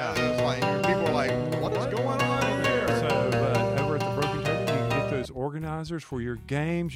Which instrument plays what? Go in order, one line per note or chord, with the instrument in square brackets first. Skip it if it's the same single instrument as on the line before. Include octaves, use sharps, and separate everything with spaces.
[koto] B2 D#5
B2
G3
G3
B2
B2
B2
B2
B2
B2 C#5
G3 B4
B2 C#5
A#2
G3
A#2
G3
G3
G3
G3 D5
A#2 D#5
A#2 E5
G3 D#5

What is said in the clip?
Yeah. it was like people were like, "What is going on here?" There? So, but over at the Broken Token, you can get those organizers for your games.